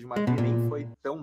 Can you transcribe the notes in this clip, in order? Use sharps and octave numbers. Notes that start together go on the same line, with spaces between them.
G#3
B2
A#2